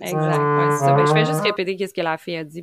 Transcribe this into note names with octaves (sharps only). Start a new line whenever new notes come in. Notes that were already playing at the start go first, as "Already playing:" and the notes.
D#3
D3
C#3
D3
D#3
D#3
G#3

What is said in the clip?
Exact. Ouais, c'est ça. Ben, je fais juste répéter qu'est-ce que la fille a dit.